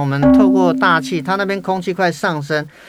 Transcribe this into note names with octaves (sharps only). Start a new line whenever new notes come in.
C4 D5